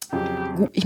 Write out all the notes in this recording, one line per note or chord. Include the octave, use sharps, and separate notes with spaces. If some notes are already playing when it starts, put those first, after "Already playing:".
F2 C#3 F#3 G4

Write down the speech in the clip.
ich